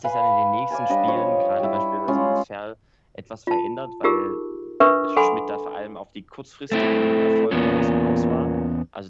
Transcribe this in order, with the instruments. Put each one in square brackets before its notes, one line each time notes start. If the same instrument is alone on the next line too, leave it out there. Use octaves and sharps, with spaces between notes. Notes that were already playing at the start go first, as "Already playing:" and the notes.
[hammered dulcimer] B4 F5 G#5
D5 F5 G#5 A5
G3 D4 D#5 B5
F3 C#5
G3 E4
G#3 C#4 F4
[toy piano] F4 A5
D#4 F4 G4 G#4 A#4
D4 A#4 B4 E5 C#6
A4 F#5 G#5 B5 C6 D6
[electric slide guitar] A3 C4 E4 [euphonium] A4
[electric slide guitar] E2 B3 C#4 [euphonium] A#2